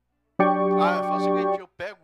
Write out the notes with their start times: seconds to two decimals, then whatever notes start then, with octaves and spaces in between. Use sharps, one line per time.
0.39 F#3 D4 G4 D5 G5 C#6